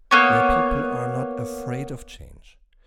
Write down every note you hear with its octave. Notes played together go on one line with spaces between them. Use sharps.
A#3 B3 C#5